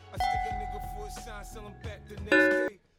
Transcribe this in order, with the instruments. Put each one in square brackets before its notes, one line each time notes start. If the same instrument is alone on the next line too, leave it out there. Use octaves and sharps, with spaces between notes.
[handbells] F#5 G5
D#4 F#4 C#5 F#6 A6